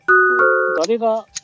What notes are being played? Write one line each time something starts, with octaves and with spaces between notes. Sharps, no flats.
F#4 D#6 F#6
A4 C5 C#6 F6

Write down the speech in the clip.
こう誰が